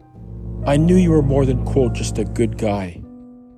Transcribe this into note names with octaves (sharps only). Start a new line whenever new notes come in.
A#1 A2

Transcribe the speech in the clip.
I knew you were more than, quote, just a good guy.